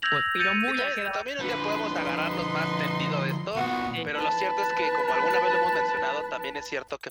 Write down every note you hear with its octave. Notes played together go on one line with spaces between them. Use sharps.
E6 G6 G#6 A#6 F7 F#7
G6 A6 C#7 D#7 F7
D3 F3 B4 C6
D#4 B4
A#2 D#3 B3 F#4
B4 A5